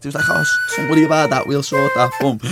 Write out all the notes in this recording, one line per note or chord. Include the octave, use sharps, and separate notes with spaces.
F#6
A#4
C5
A5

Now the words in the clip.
She was like, oh, s- don't worry about that. We'll sort that. Boom.